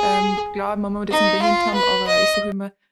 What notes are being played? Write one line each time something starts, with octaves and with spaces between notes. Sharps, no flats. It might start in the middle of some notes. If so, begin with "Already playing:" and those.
Already playing: G#4
D#4
F4
B4
D#5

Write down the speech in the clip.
Ähm, klar, man muss das in der Hand haben, aber ich suche immer,